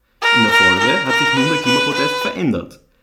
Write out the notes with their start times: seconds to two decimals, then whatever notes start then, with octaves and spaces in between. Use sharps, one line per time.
0.22 A#4
0.51 A#4
0.79 A#4
1.08 A#4
1.36 B4
1.65 B4
1.93 B4